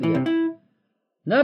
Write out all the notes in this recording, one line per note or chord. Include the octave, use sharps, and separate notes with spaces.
E3
C3
E4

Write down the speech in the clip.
degani na